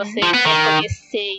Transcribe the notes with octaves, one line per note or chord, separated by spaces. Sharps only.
F3
B3
D#3